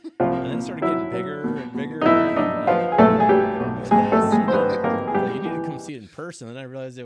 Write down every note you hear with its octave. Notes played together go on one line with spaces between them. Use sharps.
C2 F3 F4
A#2
F#3 E4
F#3
B2
B2
D#4
B2 E4
D4 D#4
F3 B3 F4
G#4
B1 A3 A4
G#4
F#3 G3 G4
B1
G#1 G#3 G#4
A3 A4
G#1
G#3 G#4
C5
G2 B3 B4
G#1 A#3 A#4
G#4
G3 G#3 G4
E3